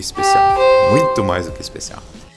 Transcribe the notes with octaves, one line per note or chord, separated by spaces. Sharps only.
G4
C5